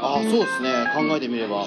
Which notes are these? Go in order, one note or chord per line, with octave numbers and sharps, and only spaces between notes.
A3
C5
E5
G#5
C#6